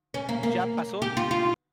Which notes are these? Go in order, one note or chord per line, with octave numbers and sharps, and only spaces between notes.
C#4
A#3
A#3
G4
F4
F4